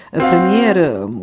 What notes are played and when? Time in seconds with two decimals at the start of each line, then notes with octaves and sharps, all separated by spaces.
0.20 C4 F#4 F5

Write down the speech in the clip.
premijer